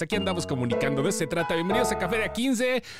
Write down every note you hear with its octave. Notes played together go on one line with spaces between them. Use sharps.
F#2 F7
A3 B4 C5 E5
G#5 B5 F#6
C#2 A4 E5 F#5 A5 D#6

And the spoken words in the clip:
Aquí andamos comunicando. De eso se trata. Bienvenidos a Café de 15.